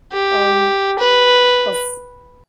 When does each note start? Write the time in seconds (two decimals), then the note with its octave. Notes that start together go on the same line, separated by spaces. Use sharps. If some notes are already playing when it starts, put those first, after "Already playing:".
0.13 G4
0.99 B4